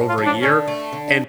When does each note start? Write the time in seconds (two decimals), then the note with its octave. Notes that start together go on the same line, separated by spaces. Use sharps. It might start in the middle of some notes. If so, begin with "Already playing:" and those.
Already playing: A2
0.09 F4
0.18 F3
0.26 D4
0.42 D3 C#4
0.68 A3
0.93 D3